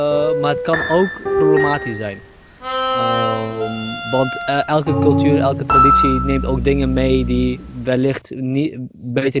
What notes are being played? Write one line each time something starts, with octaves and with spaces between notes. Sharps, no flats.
B4
A6
G4
A#6
C4
F5
G2 C3 D#3 C#4
B1 E6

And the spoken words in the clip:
maar het kan ook problematisch zijn. Ehm, want uh, elke cultuur, elke traditie neemt ook dingen mee die wellicht niet, beter